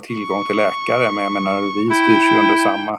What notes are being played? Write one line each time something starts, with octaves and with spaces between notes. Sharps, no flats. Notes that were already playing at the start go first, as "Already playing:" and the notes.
C#6
E4 G5